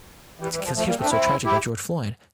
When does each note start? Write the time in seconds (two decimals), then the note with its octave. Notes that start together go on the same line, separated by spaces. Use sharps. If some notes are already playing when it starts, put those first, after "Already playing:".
0.40 E3 G3
0.51 E3
0.59 G3
0.64 F3
0.75 F3 A3
0.86 G3 A#3
0.99 A3 C4
1.04 D4
1.10 C4 E4
1.45 E4 G4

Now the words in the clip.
Because here's what's so tragic about George Floyd